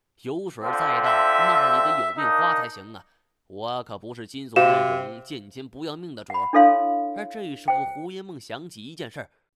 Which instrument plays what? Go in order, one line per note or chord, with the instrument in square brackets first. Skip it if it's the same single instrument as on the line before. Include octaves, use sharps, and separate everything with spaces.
[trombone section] D3 F3 C4
[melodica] E5
[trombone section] A#3 D4 D#4
[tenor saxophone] C3 [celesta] F#4 F5 E7
[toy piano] F#5 B5
D4 E4 A4 C#5 F5 C6
C5 G5